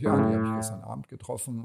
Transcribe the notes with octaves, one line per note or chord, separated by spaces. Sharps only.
G#2
C#3
A2